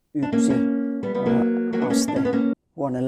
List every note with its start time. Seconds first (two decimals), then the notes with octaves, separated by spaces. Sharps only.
0.22 D4
0.32 A#3 C#4
0.50 A#3 C#4
1.03 G3 B3
1.14 G3 B3
1.26 F#3 A#3
1.73 F#3 A#3
1.81 B3 D4
1.90 A#3 C#4
2.08 D4
2.16 C#4
2.25 B3
2.33 A#3 C#4